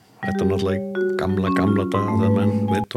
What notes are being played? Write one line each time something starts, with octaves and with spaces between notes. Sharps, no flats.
G3
G4
C#5
F#4
F#3
C#4
F4
G#2
A3
B4
G#3
G#5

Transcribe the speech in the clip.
þetta er náttúrulega gamla, gamla daga þegar menn veit